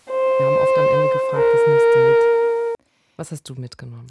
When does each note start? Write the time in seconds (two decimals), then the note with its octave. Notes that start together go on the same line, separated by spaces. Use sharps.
0.11 C5
1.37 A#4